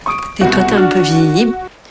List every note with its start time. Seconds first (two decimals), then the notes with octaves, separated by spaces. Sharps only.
0.06 C#6 D#6 D7
0.41 C2 B2 F#4
0.76 D4 F6